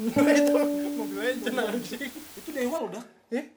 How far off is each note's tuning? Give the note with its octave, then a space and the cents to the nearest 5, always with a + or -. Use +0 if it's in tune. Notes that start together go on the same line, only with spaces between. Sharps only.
D4 -25